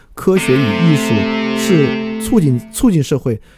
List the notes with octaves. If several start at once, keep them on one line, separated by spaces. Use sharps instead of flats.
C3 A3